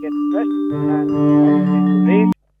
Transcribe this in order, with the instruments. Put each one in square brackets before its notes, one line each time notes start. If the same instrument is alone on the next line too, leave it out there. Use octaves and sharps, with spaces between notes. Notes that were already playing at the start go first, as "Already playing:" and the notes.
Already playing: [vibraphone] D4
D4
G4
G4
[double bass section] D3 [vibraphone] G4
[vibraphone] G4
[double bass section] D3 [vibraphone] D4
[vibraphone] F#5
F#3
D4
F#3
A#3